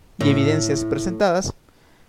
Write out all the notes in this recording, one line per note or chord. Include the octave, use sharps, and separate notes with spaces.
A2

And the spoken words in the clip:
y evidencias presentadas,